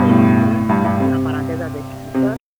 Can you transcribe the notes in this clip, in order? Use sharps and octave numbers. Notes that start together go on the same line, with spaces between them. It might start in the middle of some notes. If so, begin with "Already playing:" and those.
Already playing: G2 B2
A2
G2
G2
C3
C3